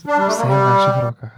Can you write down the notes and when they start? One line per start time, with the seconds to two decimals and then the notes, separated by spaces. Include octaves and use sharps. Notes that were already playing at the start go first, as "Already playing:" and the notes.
0.07 D4
0.17 G3
0.27 A3
0.37 A#3
0.47 G3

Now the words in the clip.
vse- je v naših rokah,